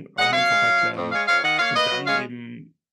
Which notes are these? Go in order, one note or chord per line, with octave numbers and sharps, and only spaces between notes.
G#3 D#5 F#5
F#2 C#5 F5
G#3
F#2
F3
F2
G#3 C#5 F5
F2 C#5 F5
D#3 D#5 F#5
A#3 C#5 F5
A#3 B4 D#5
F#3
G#3 C#5 F5